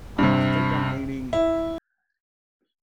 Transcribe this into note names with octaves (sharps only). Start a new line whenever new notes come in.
G2 C3
E4